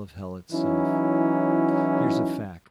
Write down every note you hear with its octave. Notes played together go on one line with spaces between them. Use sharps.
E3 F#3 C#4 D#4 E4